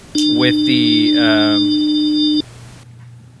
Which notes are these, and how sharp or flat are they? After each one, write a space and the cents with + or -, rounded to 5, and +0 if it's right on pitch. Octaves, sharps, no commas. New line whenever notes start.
D4 +45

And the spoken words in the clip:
with the um,